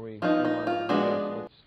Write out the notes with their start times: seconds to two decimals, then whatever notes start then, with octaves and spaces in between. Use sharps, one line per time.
0.22 F3 B3 D#4 F4
0.45 D#4
0.67 F4
0.89 F3 G#3 B3 D4 F#4